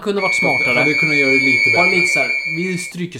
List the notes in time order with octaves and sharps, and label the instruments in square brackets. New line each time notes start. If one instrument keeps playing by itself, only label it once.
[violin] C#7 D7